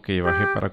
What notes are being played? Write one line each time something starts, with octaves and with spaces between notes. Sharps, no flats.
G4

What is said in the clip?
que bajé para